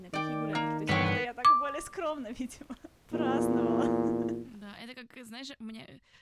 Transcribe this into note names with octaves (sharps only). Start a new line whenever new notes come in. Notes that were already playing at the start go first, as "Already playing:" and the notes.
D#3 D5 G5
A#3
G2 D3 E3 B3 C#5 G5
D6
E2 A#2